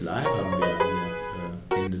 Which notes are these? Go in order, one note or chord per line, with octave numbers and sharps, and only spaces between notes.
A#4 C#5
C#5
B4 D#5
G#4 B4
F#4 A#4